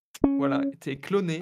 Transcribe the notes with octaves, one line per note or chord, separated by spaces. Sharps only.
C#4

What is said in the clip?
Voilà, t'es cloné.